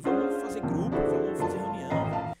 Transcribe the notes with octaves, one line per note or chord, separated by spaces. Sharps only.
C#4 D4 F4 G#4 C5 F#5
D#2 C3 F3
D4 E4 F#4 G#4 A4 C5
F#1 F4 A5
A1 D#5 A#5 C7
F5 A5